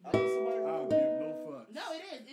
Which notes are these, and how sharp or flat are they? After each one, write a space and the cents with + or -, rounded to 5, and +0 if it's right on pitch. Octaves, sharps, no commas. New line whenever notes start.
G4 -45 B4 +5 E5 +0
B3 +0 D#4 +0